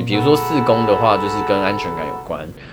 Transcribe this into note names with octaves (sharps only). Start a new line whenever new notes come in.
F#4 G#4 A4 F#5 A#5 B5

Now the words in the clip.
比如说四宫的话，就是跟安全感有关；